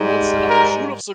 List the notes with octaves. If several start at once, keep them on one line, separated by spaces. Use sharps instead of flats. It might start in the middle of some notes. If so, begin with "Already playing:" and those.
Already playing: G#2 G3
A#4